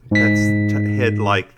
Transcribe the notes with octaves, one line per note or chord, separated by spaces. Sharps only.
G#2 B6